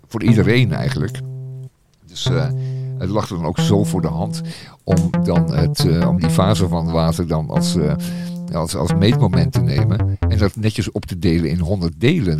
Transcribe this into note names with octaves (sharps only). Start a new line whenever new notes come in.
C3
C3
E3
E3
F3
E3
D3
D3
F3
E3
F3
E3
D3
C3
B2
A2
G2
F2